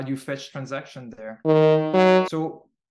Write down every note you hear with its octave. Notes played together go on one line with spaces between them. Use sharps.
D#3
F#3